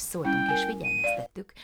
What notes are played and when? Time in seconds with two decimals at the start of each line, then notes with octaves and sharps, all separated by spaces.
0.24 G3 C#4 E4 G5
0.48 A#4 G#5
0.84 D#7
1.04 D5 F5